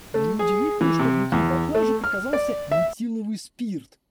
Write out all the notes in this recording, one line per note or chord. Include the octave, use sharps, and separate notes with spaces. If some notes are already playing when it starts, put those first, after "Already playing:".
A3
G#4
E3
C3
E2
A3
F6
D5
E5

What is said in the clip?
Неудивительно, что внутри баклажек оказался метиловый спирт.